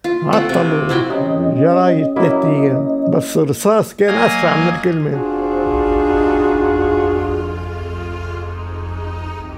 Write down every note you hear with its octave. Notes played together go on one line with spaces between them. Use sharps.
F4
A3 C4 F4 F#5
C3
F3 E4 F#4 G5
C3 C#4 D#5
F#3 A#3 E4
F#3 A#3 D#5 F5 G#5 D#6
D4 F4 F#4 G#4